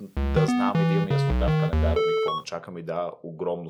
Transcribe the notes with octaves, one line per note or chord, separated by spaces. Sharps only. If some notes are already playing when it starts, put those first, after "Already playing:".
C#2
D#3
B3
E3
C#3
B1
D#3
D#2
A4
C#6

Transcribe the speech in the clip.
да знам и да имам яснота в календара ми какво ме чакам и да, огромно